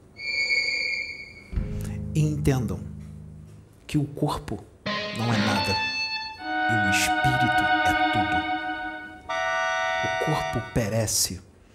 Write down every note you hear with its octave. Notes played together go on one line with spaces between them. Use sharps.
C#7 D7
D#2 G#2
G#3
C2
A5
D#4 F#5
E5 F#5 A#5 D6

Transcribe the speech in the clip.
E entendam que o corpo não é nada e o espírito é tudo. O corpo perece,